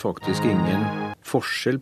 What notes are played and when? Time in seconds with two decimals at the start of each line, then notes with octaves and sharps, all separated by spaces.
0.20 G#2 D#3 G#3 A#5
0.63 G#5